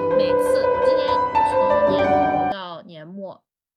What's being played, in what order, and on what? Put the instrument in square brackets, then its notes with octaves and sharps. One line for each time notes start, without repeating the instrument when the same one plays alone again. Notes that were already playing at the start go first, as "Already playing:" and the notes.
Already playing: [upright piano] G2 E3 G3 B4
C5
B4
C5
B4
B4
C5
B5
A5
C5
D5
F#2 D3 G3 D5
G5
F#5
G5